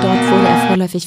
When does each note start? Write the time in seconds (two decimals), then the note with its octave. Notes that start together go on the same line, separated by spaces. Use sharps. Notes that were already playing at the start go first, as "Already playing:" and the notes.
Already playing: B2 F#5
0.15 A#3
0.28 G#5
0.41 A#3
0.46 G#5